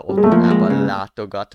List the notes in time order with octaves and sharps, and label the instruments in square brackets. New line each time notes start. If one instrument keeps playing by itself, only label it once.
[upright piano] G3
G#3
A3
[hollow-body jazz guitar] F3 [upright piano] A#3
[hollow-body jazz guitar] G#3
C#3